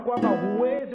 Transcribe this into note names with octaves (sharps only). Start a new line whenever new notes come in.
F#4
B3 E4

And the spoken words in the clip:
kwamba huwezi